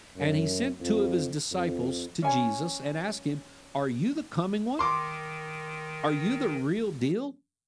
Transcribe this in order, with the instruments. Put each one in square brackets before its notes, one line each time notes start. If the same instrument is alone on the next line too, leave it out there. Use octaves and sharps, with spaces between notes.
[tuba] F#2
F2
F2
[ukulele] C#4 G#5
[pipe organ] D#3 [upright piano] C6 D6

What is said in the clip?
and he sent two of his disciples to Jesus and asked him, "Are you the coming one? Are you the real deal,